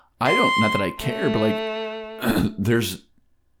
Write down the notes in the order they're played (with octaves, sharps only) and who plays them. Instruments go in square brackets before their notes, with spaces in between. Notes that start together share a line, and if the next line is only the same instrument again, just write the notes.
[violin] C6
A3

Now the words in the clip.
I don't, not that I care, but like there's,